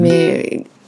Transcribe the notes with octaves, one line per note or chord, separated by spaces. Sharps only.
F#4